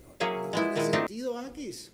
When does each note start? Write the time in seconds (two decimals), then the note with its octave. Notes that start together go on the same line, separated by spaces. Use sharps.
0.20 F#3 A#3 C#4 G#4 E5 F5
0.53 G#3 B3 E4
0.75 A#2 D#3 G#3 E4
0.93 A3 C4 D4 D#4 F4